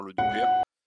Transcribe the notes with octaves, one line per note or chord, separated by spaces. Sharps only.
F#5